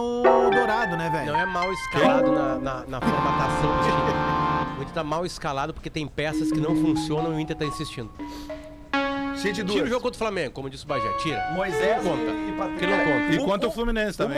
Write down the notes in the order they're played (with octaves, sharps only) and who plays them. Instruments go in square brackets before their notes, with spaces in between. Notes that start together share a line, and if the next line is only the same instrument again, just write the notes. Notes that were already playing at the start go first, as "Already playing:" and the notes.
[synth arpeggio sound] F#4 G4 C5 E5 G#5 A#5
G5 A6
A5
A#5 G6
C6
C4 D#4 C#5
[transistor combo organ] D#2 D3 F3 C4
[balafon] D#4
D#3
D#4
G#5
F#5
C#6
D4
D#5
[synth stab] C#4
[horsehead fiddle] C#5
F#5
A4
D#4
D4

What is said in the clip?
o Dourado, né, velho? Não é mal escalado na, na, na formatação do time. O Inter tá mal escalado porque tem peças que não funcionam e o Inter tá insistindo. Tira o jogo contra o Flamengo, como disse o Bagé. Tira. Moisés que não conta. e- e Patrick. Que não conta. E quanto o Fluminense O também.